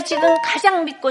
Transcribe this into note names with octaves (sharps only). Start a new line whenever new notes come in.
D5
A#5
C5
A#5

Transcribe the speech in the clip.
지금 가장 믿고